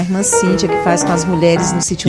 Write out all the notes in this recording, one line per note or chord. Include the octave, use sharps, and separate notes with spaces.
B4
A#4
E3
G#4
D4
C#2
A#4
A#5
C2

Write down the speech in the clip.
irmã Cíntia, que faz com as mulheres no sítio